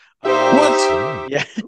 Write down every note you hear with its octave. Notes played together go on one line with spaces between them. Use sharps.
D#4 G4 C5 E5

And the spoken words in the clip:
Uh, What? Yeah.